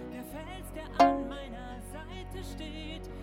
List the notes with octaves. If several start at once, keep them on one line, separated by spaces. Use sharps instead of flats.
C#4 F4